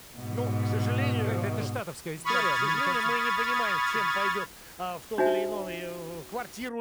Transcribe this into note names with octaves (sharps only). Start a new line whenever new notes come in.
G#2 B2
B5 C#6 D#6 F6 G#6 A6
D4 D#4 F#4 C5 E5 G#5